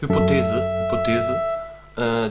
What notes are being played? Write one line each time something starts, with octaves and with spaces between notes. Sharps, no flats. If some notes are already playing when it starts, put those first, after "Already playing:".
F#2 A4 E5